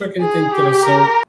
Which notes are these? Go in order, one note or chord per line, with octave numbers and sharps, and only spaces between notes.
G#4
G4
A#4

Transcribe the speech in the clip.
vai querer ter interação